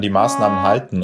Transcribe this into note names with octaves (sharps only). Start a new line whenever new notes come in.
C#4